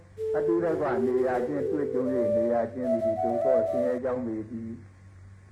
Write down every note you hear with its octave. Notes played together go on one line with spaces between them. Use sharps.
A4
F#4
G4
F#4
B4
A4
G4
A4
B4
D5
E5
E5
F#5
D5
E5
D5